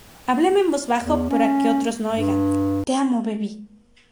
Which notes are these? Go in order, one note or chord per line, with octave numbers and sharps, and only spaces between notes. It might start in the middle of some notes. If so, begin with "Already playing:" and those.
E2
C#4
G2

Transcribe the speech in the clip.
Háblame en voz bajo para que otros no oigan. Te amo, baby.